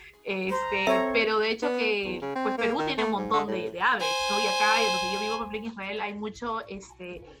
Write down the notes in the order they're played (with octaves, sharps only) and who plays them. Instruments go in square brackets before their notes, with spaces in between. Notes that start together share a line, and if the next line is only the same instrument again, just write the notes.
[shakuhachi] C5 [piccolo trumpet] A#5
[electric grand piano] C4 A4 [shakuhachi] C#5 [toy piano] E5
[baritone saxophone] B3
E2
C#3
C4
A#3
D#3
A3
G#2
D3
A2
[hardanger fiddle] C5 G#5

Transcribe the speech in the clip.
Este, pero de hecho que, pues Perú tiene un montón de, aves, ¿no? Y acá, donde yo vivo, en Israel, hay mucho, este,